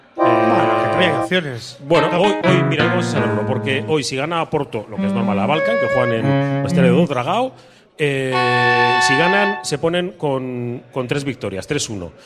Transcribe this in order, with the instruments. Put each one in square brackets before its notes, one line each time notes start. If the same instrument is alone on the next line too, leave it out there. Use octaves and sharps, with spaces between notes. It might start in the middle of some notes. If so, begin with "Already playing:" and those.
[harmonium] E4 F4 C5 D5 D#5 G5
[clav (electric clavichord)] D#4 A4 C5
D#4 G#4
C#3 E3 F#3 E4
A#2 F3 A#3 B3 F4
A2 G#3
[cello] G3
C#5
C#3
F3
[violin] F#4 [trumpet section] A5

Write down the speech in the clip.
Eh, Bueno, que todavía hay opciones. Bueno, hoy, hoy, mira, hoy vamos a saberlo, porque hoy si gana Porto, lo que es normal, a Balkan, que juegan en Estadio de Dragao, eh, si ganan, se ponen con, con tres victorias, 3-1.